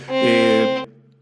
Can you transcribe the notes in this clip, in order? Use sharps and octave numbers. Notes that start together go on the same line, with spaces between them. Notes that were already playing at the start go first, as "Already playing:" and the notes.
C4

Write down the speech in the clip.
eh,